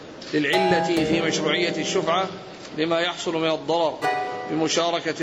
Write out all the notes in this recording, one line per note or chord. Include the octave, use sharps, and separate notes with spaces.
E3 D#4
F3
D2 D#3
E3 F3 G3
G4 G#4 B4 D#5 F#5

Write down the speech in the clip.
للعلة في مشروعية الشفعة لما يحصل من الضرر بمشاركة